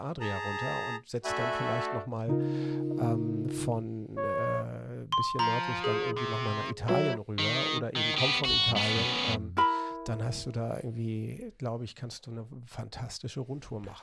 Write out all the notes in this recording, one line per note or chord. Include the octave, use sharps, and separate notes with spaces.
G#4 A5 A#5
A3 D4 F#4 E5 G#5 B5
C#3 D#4 F4 A#4
C#5
C6
F3 A#5
G#4
C3
F#3 E4
D#3
D#3
B3 G4
F#4
B3 C#4
E4 A#4 B5